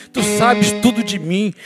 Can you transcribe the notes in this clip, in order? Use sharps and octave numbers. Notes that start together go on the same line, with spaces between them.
G#3 G#4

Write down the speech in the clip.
Tu sabes tudo de mim.